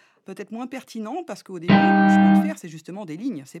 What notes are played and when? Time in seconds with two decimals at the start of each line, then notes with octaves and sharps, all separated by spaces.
1.70 G3 D#4 G4